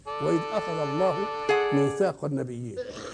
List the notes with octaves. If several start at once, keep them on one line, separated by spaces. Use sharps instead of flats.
A4 D5
G#4 F#5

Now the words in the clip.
وإذ أخذ الله ميثاق النبيين.